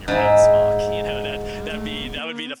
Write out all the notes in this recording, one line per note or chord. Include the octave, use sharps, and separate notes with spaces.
G#2 E4